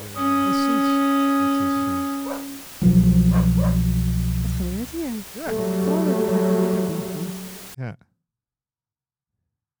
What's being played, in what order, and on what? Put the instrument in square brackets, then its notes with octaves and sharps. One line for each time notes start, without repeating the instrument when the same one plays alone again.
[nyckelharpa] C#4 D#6
[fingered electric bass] C2 B2 F3 F#3
[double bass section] F#3 G3 A3